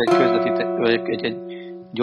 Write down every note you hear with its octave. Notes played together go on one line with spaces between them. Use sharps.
F#3 E4 F4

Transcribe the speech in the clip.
egy közvetít, egy, egy, egy egy